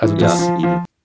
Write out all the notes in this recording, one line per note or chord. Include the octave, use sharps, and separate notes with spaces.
E3
F3
F3
F3